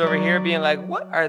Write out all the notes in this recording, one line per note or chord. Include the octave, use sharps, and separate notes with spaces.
F#3 D5